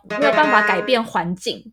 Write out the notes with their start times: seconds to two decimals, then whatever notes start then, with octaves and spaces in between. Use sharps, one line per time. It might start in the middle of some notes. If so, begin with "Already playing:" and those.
0.10 G#3
0.22 A3
0.33 G#3
0.43 G#3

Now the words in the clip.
没有办法改变环境。